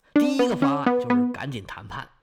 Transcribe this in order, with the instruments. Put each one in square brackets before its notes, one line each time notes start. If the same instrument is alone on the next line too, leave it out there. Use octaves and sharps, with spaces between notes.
[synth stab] D4
B3
C#4
B3
B3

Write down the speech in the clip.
第一个方案就是赶紧谈判。